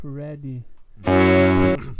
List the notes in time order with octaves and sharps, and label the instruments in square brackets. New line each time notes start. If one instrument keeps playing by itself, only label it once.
[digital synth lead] F#2 [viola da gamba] F#3 C#4 E4